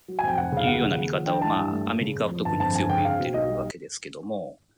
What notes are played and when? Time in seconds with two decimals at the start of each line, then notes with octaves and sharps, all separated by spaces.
0.08 F#3
0.19 G#5
0.23 F2 G5
0.38 F1 F#5
0.52 C#3 F5
0.67 D#2 F#5
0.82 C#3
0.97 D#2
1.12 F3
1.26 D4 G5
1.42 E3 A5
1.56 G2
1.72 A3
1.86 A#3
2.01 C#3
2.16 F2
2.31 F3
2.45 G1 A5
2.60 F2 A5
2.75 G1 G#5
2.90 C#3 G5
3.05 C4 F5
3.19 B2
3.34 B1 D#5
3.49 G3